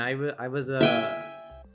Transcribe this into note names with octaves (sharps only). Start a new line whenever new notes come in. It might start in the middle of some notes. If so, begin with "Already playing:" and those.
E5 G5 G#5